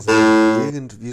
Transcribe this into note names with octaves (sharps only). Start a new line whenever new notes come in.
A2